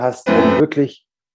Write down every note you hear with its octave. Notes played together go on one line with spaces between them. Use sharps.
F#2 E3 A3 C4 B4